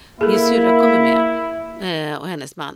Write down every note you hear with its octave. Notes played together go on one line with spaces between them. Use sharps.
A#3 E4 G#4 A4